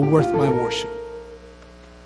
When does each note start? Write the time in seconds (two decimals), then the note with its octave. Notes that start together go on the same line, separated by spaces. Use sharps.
0.03 G4
0.18 F4
0.34 A4
0.48 A#4